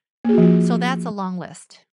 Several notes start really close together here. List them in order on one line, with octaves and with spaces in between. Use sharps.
A#3 G#4 F#4 F3 F4